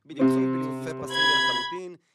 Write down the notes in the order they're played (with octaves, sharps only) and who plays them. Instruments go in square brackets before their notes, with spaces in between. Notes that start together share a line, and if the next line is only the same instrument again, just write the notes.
[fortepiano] C3 C4
[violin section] B5 G#6